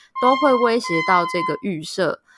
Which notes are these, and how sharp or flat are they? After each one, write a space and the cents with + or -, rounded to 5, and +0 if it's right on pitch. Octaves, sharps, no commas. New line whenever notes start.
C6 +20
C6 -35